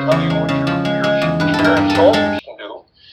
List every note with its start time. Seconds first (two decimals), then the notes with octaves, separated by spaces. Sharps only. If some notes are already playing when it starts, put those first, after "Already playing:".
Already playing: C#3 C5
0.11 E2
0.30 G#3
0.49 C#3
0.67 F3
0.85 G#3
1.04 G#3
1.22 E2
1.40 G2 B4
1.54 G2 A4
1.64 A#4
1.77 G2
1.90 A4
1.95 G2
2.13 G#3 A4